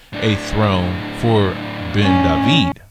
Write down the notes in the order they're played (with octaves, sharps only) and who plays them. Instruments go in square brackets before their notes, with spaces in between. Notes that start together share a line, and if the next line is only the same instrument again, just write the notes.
[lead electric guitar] A2 D4
[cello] C#4